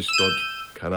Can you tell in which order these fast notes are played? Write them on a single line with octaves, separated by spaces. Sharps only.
E6 D#7 G6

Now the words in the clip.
ich dort, keine